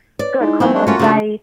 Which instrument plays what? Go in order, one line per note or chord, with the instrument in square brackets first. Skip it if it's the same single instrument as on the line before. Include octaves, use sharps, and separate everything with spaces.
[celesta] B4 C#5 [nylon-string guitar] D5
[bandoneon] G#3 [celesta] D#4 E4
[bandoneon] E3 A3 [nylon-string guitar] F#3 A#3 C4
[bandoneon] G#3 D4 [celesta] E5 C#6 F#6
[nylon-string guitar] A3 C#4 [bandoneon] A#3 F4 F#4
[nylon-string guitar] C#3 A3 D4